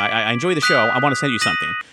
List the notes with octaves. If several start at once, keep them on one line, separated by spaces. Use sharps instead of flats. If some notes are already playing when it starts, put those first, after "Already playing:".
Already playing: D6 G#6 B6 D7 F#7
D#6 F#6 B6 F7
D#6 A#6 D#7 F#7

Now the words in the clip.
I, I I enjoy the show. I want to send you something.